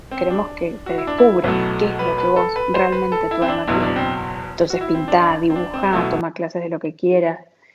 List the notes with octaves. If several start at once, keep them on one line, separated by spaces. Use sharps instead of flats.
C4
D4
F#4
E4
D4
E4
B1 B2 F#3 A3
B4
B4
A4
B4
C5
B4
A4
E4
C4
D4
F#1 E2 B2 F#3 E4
D4
C4
F#4
E4
C4
D4
D4
C4
D4
C4
B2 F#3 A3 E4